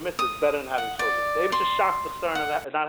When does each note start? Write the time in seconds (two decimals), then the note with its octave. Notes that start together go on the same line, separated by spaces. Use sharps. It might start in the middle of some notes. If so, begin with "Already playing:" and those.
0.19 D#6
0.78 F#5
0.99 D5
1.52 C6
2.35 F#5